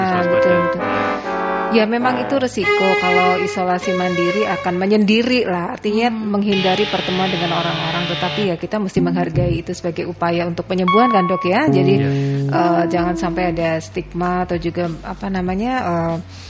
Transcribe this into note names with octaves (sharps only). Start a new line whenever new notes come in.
C4 E4 C5
F#2 G#3 B3 C4 D4
F#3 A3 C#4 E4 G4
G#1 G#2 B2
G#4
C#5
D3 G#4
E3 C4
C2 B2 D3
C#6
C#3
E4